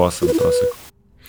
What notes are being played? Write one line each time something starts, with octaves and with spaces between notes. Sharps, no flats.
F4
B4
E4
B4